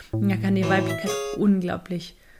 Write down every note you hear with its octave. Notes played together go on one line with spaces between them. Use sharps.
A2
F#2 E3
E5
G#4 C#5 F5